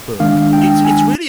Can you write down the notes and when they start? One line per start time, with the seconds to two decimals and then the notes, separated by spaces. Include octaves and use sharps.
0.20 D#3 G#3 D4 F5
0.53 G5
0.85 G#5